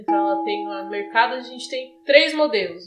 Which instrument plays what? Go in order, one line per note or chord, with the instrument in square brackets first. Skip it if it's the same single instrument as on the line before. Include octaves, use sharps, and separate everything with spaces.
[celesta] E4 G#5